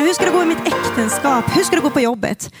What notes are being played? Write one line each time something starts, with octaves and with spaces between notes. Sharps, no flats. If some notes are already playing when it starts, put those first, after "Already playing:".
Already playing: A#4 D5
A#1 A#2 G3 A#3
G1 G2 F3 A#3 C5
A#4
C5
D5 G5
C2 A#2 F3 A#3 F5 A#5
G5 C6
C3 A#3